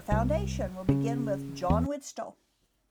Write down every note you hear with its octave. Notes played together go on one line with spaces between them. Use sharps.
C2
C#3
E2